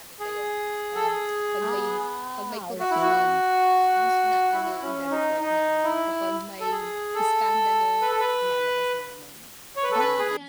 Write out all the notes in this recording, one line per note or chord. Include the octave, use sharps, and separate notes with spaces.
G#4
A4
G#4
F#4
E4
F#4
E4
F#4
E4
C#4
C#4
D#4
D#4
E4
A4
G#4
A4
B4
A4
B4
C#5
B4
A4
B4
G#4